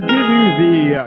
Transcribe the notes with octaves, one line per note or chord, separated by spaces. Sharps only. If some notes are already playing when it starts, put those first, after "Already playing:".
Already playing: E3 G#3 C4
A#4
G#4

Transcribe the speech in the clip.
give you the